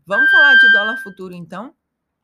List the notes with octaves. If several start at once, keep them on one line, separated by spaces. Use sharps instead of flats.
G6